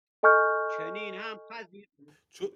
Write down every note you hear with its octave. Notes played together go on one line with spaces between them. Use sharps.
A4 D#5 G#5 C#6 F6 G6